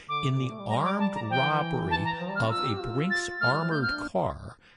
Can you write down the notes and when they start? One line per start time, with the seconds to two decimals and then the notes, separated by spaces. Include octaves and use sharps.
0.09 D3 D6
0.24 C3
0.39 A#2
0.49 A3
0.59 G3
0.69 A#5
0.85 D6
0.99 A5
1.15 A#5
1.30 F3 G5
1.39 E3
1.49 E3
1.90 A5
2.05 A#5
2.20 F3
2.30 G3
2.36 F6
2.41 C4
2.50 F4 E6
2.65 G4
2.81 F4
3.10 A6
3.41 A3 F6
3.51 G3
3.61 F3
3.70 A3 G6
3.81 A#3 F6
3.91 D4